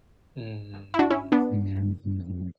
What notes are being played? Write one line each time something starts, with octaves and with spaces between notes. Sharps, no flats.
E4
D4 F#4
C#4 E4
B3 D4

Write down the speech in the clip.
うん。うん。